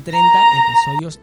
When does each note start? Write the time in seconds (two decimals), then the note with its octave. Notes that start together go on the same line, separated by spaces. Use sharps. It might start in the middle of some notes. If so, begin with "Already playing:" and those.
0.12 A#5